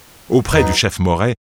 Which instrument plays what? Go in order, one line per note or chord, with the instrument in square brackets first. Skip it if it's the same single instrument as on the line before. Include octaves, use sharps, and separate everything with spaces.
[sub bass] E2 [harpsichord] F#3 B4 [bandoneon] D#4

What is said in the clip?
Auprès du chef Moret,